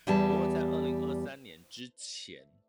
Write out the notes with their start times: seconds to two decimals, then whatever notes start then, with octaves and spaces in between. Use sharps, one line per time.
0.07 E2 G3 A5